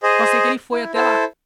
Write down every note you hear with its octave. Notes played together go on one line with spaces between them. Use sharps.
G#4 C5 D#5
E4
E4 A4 C5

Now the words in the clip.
Só sei que ele foi até lá.